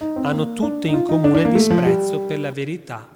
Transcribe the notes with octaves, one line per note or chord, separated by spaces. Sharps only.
D#4
C4
A#3
D4
D#4
F4
D#4
D4
D4
A#3
A3
F3
G3